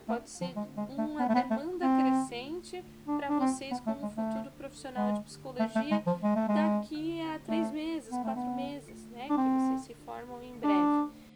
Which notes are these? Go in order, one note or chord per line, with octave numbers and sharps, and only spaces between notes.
A3
F3
G#3
G#3
A3
B3
A3
B3
A3
C4
D4
D4
C4
B3
A3
G#3
A3
G#3
A3
A3
G#3
F3
G#3
A3
G#3
A3
B3
A3
B3
D4
C4
D4